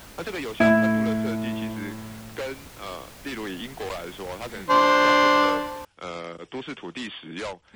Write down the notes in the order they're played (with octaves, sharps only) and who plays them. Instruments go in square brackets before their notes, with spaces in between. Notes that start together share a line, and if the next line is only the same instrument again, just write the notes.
[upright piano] A2 [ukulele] E4
[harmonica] D4 C5